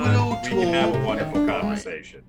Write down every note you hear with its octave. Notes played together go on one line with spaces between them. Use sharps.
G#2
A5
F5
A#3
F3
A3
C3
C#4
D#3
D4
A4
G#3